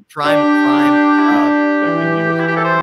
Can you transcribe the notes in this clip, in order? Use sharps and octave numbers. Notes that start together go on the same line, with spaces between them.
D4 G4
E4
G4
E3
E4
G4
A4
C5